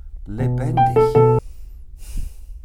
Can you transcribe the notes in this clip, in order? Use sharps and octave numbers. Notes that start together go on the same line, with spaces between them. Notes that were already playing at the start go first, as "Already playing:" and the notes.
B2
G5
A4
B2 A4